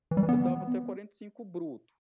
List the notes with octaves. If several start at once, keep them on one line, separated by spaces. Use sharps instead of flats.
E3
G3
E3
B3